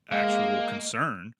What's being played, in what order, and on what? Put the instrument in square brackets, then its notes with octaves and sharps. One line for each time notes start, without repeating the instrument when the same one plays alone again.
[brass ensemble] G#3 [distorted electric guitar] A#3 [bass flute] D#5 [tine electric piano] F5